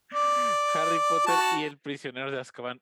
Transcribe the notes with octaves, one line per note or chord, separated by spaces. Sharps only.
D5
F#4 A5